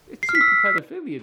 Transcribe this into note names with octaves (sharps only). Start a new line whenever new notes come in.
C7
F6
B6
E6